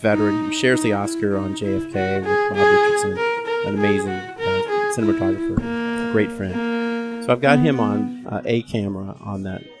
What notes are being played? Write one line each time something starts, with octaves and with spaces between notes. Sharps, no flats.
D#4
D#4
E4
D#4
E4
F#4
G#4
G#4
A#4
A#4
G#4
F#4
A#4
G#4
E4
A#3
A#3
B3
B3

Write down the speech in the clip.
veteran. who shares the Oscar on JFK with Bob Richardson. An amazing uh, cinematographer, a great friend. So I've got him on uh, a camera on that